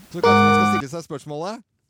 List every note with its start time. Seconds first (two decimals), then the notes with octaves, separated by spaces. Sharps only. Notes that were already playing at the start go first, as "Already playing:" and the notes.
0.24 G#2 A#4 F#5 D6